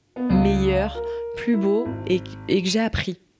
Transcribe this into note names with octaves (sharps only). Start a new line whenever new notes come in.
B3
C#2
A#4
E4
G#1
D#7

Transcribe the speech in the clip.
meilleur, plus beau et, que j'ai appris.